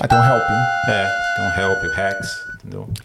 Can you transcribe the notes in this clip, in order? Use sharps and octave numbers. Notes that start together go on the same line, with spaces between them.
F5 G5 E6 F#6